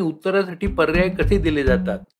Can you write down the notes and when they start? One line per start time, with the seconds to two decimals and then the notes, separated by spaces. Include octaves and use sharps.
0.67 C4
0.94 F3 G3
1.22 G1
1.44 D#3
1.67 F#3